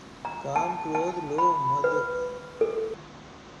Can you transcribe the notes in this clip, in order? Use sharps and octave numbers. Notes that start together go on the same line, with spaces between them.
A#5
A5
A5
B5
B4
A4